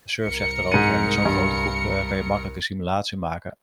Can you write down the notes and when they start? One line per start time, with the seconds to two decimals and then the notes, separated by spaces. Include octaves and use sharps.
0.24 C2 A#4 C#7
0.72 G#2 D#7
1.25 G2